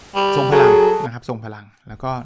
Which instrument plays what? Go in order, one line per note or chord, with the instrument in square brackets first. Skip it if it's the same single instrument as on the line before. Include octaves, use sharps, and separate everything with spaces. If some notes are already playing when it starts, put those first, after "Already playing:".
[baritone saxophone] G3
[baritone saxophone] F#3 [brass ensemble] G#4 [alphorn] A4